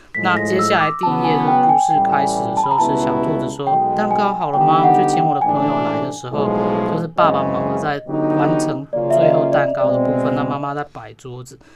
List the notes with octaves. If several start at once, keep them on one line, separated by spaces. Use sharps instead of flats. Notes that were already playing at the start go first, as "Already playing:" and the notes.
A2 F3 G#3 B6
A#6
E6
D6
C#3 F#3 B3 A5
G#5
G5
G5
G#5
A1 A2 E3 G3 G5
G#5
A5
B5
A#5
C#2 B2 G3 B3 E4 A5
B1 B2 G#3 G5
G#5
D3 G3 B3 D#4 G4 G5
F#5
G5
A1 G#2 E3 A3 D4 G#5
B1 A2 F3 G#3
F#2 C#3 E3 G#3 C4 D#5
D3 F#3 B3 D#4 G4
C#3 F#3 A#3 C#4 F4 D5
E5
D#5
D5
B2 G#3 C4 D5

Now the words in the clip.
那接下来第一页就是故事开始的时候，是小兔子说：“蛋糕好了吗？我去请我的朋友来的时候，就是爸爸忙着在完成最后蛋糕的部分，那妈妈在摆桌子。